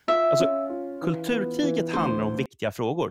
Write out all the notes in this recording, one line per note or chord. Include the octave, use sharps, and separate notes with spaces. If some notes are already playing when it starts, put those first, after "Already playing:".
F4 E5
C#4
F4
E3
B3
E3
D2 C5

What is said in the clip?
alltså, kulturkriget handlar om viktiga frågor.